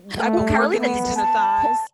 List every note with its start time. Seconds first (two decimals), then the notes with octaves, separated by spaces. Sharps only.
0.19 A3
0.78 B3
1.16 A5